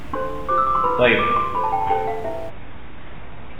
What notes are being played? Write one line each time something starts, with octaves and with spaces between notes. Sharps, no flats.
D4 A4 C5 C6
F4 C5 D6
E6
D6
C6
E4 B4 B5
F4 B4 D6
D6
C6
D4 A4 C5 B5
A5
G5
A5
D4 A4 C5 G5
F5
E4 B4 E5